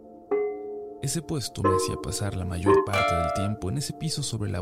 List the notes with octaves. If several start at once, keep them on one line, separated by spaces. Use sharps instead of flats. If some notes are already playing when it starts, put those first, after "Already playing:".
G#4 F#5
D#4 F#4 A#4 D#5 C6
D#4 E4 F#4 G4 D#5 C6
D5 E5 F5